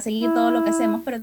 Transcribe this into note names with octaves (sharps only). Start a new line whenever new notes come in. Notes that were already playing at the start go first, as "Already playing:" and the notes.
E4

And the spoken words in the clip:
seguir todo lo que hacemos, pero